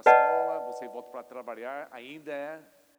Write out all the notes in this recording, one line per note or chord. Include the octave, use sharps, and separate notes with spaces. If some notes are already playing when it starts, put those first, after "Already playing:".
B4 D5 D#5 F#5 A5